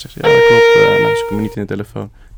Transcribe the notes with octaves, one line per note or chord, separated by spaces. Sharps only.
A#4